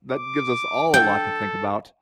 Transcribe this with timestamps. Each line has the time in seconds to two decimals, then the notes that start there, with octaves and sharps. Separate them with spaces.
0.13 D6
0.94 A4 G5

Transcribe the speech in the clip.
That gives us all a lot to think about.